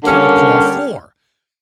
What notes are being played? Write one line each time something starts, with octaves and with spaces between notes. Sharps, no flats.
D3 G3 A#3 C#4